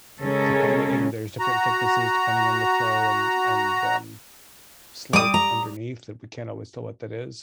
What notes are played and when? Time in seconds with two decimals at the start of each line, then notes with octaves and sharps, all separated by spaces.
0.21 C#3 G#3 C#4 A4 A#4
1.39 F#4 A#5
5.13 G3 D6 D#6
5.34 A#5